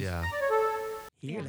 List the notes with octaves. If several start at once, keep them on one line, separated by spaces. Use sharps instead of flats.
A#5
D5
C#5
A4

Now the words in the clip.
Ja, Heerlijk.